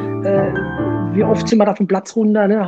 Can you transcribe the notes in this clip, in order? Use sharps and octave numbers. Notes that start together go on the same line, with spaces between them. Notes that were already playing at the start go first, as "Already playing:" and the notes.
Already playing: A2 G3 D4 D6
D2 C3 E3
G6
A2 A3 D4
E2 E3 A3 C4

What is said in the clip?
Äh, wie oft sind wir da vom Platz runter, ne?